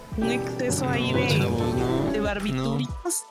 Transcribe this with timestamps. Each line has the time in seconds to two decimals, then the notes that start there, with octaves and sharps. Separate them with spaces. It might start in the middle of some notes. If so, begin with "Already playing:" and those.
0.21 E1 E2 C#3 E3 G3 G4
0.68 G1 F#2 D3 F#3
1.14 G1 F#2 D3 F#3 B4
1.60 A1 G2 F#3 A4
1.72 G4
1.80 F#4
1.89 E4
1.98 D4
2.06 C#3 G3 C#4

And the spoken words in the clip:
¿Un exceso ahí de, no, de barbitúricos?